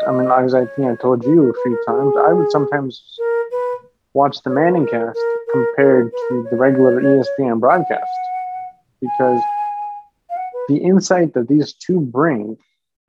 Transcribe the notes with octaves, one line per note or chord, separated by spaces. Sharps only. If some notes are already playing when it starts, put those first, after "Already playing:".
Already playing: D#5
C#5
B4
A#4
B4
A#4
G#4
A#4
B4
C#5
B4
A#4
B4
A#4
A#4
A#4
A#4
B4
A#4
B4
C#5
F5
F#5
G#5
F5
F#5
B4